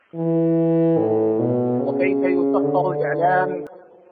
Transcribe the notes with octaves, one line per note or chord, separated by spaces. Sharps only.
E3
A2
B2
C#3
D3